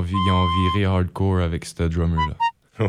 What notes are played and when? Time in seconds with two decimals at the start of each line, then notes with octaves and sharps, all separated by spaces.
0.14 C6
2.17 B5
2.40 A#5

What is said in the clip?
vi- ils ont viré hardcore avec ce drummer-là.